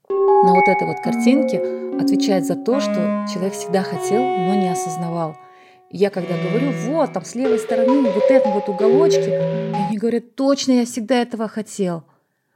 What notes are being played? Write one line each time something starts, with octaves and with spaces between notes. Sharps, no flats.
G4
G#5
C#7
F#5
A#3
C5
F#4
C#4
G#3
C#3
F#4
E3 F#3
A4
C5
B5
C#5
C5
G#5
G4
E3
C#5
E3
A3
G#5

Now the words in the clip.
на вот этой вот картинке отвечает за то, что человек всегда хотел, но не осознавал. я когда говорю, вот там с левой стороны, вот этом вот уголочке, и они говорят, точно, я всегда этого хотел.